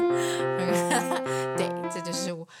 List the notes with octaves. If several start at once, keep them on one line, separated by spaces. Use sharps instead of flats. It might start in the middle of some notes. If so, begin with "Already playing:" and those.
Already playing: F4
C3
C3
F3
C4
C3
F3
E4
C4